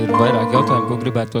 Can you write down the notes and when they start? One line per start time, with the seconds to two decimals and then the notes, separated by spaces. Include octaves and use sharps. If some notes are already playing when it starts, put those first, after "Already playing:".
Already playing: D4
0.09 A#3
0.14 C6
0.24 B4 B5
0.55 A2 C6
0.68 C#6